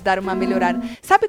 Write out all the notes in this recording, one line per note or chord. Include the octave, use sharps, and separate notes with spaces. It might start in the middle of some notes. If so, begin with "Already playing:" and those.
F#4
A#3
B3
A#3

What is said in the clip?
dar uma melhorada. Sabe